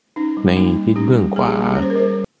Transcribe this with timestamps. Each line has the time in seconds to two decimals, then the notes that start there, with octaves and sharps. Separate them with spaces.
0.16 C#4 D#4
0.37 G3
0.57 A#3 D#4
0.76 G3
0.96 C#4 G4
1.15 G3
1.36 A#3 G#4
1.46 G4
1.56 G3 G#4
1.75 C#4 C#5
1.82 C5
1.90 A#4
1.96 G3 C5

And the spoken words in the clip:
ในทิศเบื้องขวา